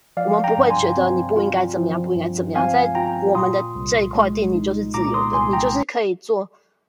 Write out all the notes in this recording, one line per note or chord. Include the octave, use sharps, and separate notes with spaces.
F3 D5 F5
G5 A#5
G2
G#5 C6
C4
F4
F3
G2
C4 F5 G#5
F4 G5 A#5
A#2 C6 D#6
C2
G#3
D#4
A#2 A#5 D6
C6 D#6
C2 G#5 C6
G5 A#5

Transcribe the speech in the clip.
我们不会觉得你不应该怎么样，不应该怎么样。在我们的这一块地，你就是自由的，你就是可以做。